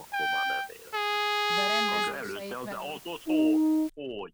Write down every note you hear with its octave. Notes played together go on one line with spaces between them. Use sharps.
G5
G#4
D#4